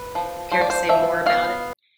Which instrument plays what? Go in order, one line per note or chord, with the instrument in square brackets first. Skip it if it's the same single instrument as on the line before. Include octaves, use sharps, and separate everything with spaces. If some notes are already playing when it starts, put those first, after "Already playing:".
Already playing: [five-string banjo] B4
F3
F3 C5
D5
C5
F3 E5
B3 F5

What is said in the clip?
do you care to say more about it?